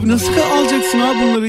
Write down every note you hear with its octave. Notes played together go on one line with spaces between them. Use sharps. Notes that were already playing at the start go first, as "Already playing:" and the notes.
F#4 C5 A#5